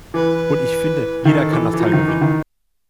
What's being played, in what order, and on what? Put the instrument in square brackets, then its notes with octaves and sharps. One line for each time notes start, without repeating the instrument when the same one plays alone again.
[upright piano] E3 [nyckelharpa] B4
[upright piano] D#3 [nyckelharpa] A4
[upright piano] E3
E3
[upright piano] F3 [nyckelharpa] D#4
[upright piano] D#3
E3
D#3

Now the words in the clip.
Und ich finde, jeder kann das Teil gewinnen.